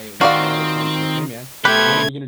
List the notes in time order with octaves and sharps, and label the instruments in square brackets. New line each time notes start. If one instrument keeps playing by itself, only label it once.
[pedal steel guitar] D#3 F4 [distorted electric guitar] C4 C5 [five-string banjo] F#4 D5 F5
[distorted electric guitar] B2 A4 [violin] A3 G#6 [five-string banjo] G4 [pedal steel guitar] B4 C5